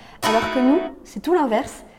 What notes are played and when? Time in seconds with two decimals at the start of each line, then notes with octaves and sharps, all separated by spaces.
0.23 A3 D#4 E4 F#4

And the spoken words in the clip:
Alors que nous, c'est tout l'inverse.